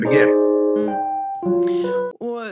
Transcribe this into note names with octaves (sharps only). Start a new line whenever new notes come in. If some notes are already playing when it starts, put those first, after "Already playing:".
D#4 G#4 C5 D5
G5
F#3 F4
B4